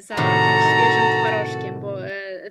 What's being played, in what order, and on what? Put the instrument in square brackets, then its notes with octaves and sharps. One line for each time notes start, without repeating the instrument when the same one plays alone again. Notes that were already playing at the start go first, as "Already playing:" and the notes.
[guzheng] A2 C3 D#3 [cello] F#4 A4 [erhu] A#5